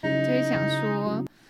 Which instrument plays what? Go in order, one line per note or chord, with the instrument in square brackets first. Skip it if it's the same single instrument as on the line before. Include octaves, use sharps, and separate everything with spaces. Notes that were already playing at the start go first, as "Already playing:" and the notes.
[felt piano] C#3 F#3 C#4 E4 [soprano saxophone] D#4
[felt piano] C#3 F#3 C#4 E4
C#3 F#3 C#4 E4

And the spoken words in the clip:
就会想说，